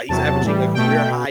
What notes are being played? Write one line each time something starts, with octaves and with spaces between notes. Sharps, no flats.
E2 C3 F#3 A5
A2 E3 G3
B2 A3 G5
B2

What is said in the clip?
he's averaging a career high